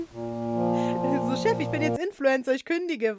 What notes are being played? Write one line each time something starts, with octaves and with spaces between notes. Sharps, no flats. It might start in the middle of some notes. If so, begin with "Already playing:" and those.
A#2
F3
A#2
A#2
A#3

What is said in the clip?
So, Chef, ich bin jetzt Influencer, ich kündige.